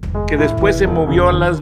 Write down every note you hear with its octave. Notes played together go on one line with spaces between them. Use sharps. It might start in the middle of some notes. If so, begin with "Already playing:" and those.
G#3
A2
E3
E1
C#3
D#2